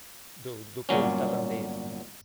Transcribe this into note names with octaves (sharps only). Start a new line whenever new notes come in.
G1 A#2 F#3 C#4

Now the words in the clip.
do, do povo tailandês. Né?